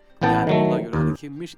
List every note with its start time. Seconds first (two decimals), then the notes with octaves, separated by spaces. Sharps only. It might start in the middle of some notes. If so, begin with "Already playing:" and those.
0.22 A1 A2 B3 G5 A5
0.47 D#3 F#3 A3
0.93 D#2